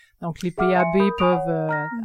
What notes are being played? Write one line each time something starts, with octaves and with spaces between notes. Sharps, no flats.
G#4 E5 F#5 D6 F6
E5 G#5 C6 C#7
A#4 B5 D#6 G6
G#5 B5 C#6 D#6 D7 F7
C#5 F#5
A#5 F6 A#6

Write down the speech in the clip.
Donc, les PAB peuvent euh, Mhm.